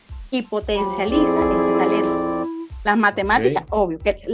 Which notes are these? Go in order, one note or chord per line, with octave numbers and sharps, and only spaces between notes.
F3 F#3 G4 B5
F2 C4 E4 G#4 D5